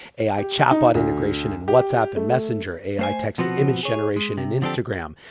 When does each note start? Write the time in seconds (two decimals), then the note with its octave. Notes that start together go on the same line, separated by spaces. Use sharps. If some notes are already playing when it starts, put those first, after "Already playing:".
0.38 G4
0.71 D#4
0.94 D2
1.68 G4
2.16 A3
2.99 A3 C5 G#5
3.38 B2 F3 B3 C4 F#4
3.83 G#4 C#5
4.16 G#3
4.38 C3
4.62 D3 F3 C4 D4 G4 A4